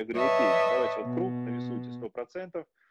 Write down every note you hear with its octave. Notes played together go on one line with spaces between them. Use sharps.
B4 C#5 D#5 E5 A5
B2